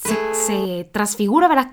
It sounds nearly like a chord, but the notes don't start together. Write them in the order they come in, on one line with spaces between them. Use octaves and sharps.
B4 A3 G#4